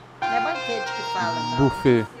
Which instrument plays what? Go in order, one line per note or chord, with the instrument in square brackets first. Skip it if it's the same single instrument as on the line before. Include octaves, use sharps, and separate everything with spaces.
[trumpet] F4 [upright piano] G5
[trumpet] C5
A#4